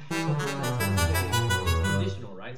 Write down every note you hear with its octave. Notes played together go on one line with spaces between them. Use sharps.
E3 G3
D3
F#3
C#3 G3
B2 D4
G2 E4
E2 D4
F#2 E4
A#2 B4
F#2 B4
E2 C#5
G2 B4